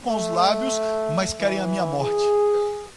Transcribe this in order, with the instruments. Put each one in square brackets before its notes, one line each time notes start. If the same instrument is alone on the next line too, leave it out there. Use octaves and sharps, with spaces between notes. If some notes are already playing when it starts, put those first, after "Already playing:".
[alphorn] A3
E3
G#4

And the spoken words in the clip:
com os lábios, mas querem a minha morte.